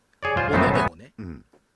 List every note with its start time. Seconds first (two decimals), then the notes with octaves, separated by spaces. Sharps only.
0.23 G#4 C#5 D5
0.37 F4 C5
0.53 F#2 A3 B3 C4 C5 A5
0.74 A3 B3 G#5